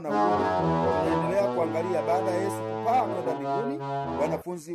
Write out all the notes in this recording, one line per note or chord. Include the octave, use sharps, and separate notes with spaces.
G#2 G#3
G#3
F#2 F#3
E2 E3
F#2 F#3
E2 E3
B2
B2
A2
B2
C#3
C#3
C#3
E2 E3